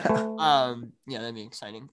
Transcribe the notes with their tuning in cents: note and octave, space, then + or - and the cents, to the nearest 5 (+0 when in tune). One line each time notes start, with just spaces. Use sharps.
A3 +0 B4 +40 G#5 +0